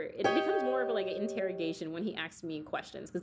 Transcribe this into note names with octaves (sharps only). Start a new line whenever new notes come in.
G4 C#5 D#5 G5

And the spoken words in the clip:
It, it becomes more of a, like an interrogation when he asks me questions because